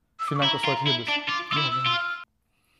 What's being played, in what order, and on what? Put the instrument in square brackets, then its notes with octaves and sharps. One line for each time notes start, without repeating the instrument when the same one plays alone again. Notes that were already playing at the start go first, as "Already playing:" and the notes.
[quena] E6
D6
C#6
[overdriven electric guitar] E4 [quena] A#5
[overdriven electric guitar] F4
E4
D4
[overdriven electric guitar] F4 [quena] D6
[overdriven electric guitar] F4 [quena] E6
[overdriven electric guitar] E4
[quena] E6
[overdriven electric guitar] F4
[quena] F6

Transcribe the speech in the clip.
vielen Dank, dass du heute hier bist. Ja, gern.